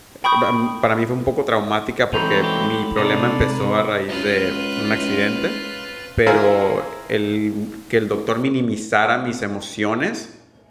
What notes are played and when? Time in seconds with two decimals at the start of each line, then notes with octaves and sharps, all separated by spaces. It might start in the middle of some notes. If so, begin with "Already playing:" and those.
0.24 G5 B5 C#6 D#6 G6
2.14 E3 F#3 G#3 C4 D#4 A4 B5 G6
2.44 G4 B5
2.97 C3 D4 D#4
4.08 C#2 F4 B4
6.27 E4 F4 G#4 A#4 C5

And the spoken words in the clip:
para mí fue un poco traumática porque mi problema empezó a raíz de un accidente, pero el que el doctor minimizara mis emociones